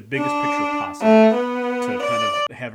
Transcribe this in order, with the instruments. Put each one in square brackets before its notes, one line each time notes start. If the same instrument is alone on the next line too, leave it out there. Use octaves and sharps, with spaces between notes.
[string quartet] D4
A3
B3
D5